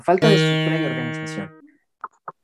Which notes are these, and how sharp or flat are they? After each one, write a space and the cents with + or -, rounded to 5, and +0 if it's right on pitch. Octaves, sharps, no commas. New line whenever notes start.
D#3 +20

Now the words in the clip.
Falta de estructura y organización.